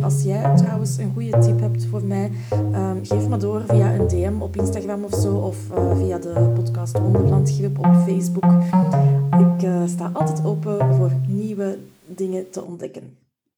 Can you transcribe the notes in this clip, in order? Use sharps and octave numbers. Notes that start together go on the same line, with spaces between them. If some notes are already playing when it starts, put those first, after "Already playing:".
Already playing: C#3
C#3
F3
D#3
C3
A#2
G#2
G#2
A#2
F2
F#2
F#2
G#2
F#2
F#2
A#2
G#2
A#2
F#2
C#3
F3
F3
F#3
D#3
C#3
F3
D#3
C3